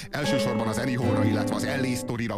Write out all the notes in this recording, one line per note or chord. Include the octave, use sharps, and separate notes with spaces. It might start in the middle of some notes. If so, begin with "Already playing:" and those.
G#3 A3 C#5
G#2 B2 A#3 C4 D4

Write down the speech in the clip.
elsősorban az Annie Hall-ra, illetve az LA Story-ra